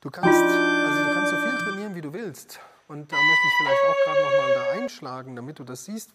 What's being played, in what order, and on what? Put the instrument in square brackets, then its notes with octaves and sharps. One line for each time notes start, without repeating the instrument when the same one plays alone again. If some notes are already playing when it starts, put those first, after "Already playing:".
[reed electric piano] F3 D#4 [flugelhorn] D4 [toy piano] F4 F#4 G5 [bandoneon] D6 G6
[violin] B5
C#5